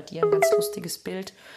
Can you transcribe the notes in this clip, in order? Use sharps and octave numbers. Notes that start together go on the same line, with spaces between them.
G#4
G4
E5
G#4